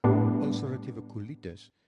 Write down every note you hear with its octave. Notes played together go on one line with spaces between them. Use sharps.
A2 G3 B3 D4